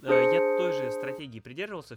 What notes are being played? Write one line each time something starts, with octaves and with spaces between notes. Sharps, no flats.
D4 G#4 C5 C#7